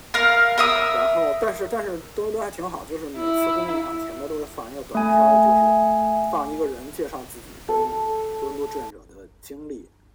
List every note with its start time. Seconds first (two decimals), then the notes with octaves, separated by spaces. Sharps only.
0.14 A#4 F5
0.58 A#4 E5 D#6
3.16 E4
4.95 A3 G#5
7.69 A4